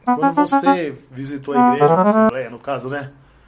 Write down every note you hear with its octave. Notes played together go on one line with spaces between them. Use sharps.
B3
C#4
D4
C#4
C#4
B3
D3
E3
F#3
G#3
A3